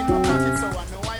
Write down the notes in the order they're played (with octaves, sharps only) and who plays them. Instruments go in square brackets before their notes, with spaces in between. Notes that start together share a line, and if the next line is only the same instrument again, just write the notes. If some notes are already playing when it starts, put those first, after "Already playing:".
Already playing: [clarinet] C4
[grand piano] F#3
[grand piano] C3 [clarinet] C#4